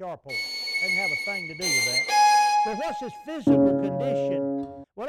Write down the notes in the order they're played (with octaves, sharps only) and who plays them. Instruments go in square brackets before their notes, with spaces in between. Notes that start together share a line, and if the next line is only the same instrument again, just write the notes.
[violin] C#7
C7
G#5
[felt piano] C#3